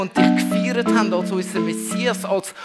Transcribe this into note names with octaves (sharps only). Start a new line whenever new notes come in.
F#3 B3 D4
F#3
A3 E4 A4
F#3
A3 E4 A4
F#3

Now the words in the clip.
und dich gefeiert haben als unser Messias, als